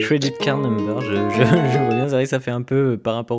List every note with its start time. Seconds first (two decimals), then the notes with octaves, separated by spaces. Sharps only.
0.23 A#4
0.40 G#3
0.78 D#4
1.01 C#5
1.16 F4
1.34 A3
1.56 F#5
1.74 G#4
1.91 A5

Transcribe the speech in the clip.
credit card number. Je, je, je, vois bien, c'est vrai que ça fait un peu euh, par rapport